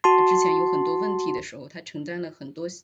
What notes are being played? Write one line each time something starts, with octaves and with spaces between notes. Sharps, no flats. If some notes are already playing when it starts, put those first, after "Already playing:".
F#4 A5 C6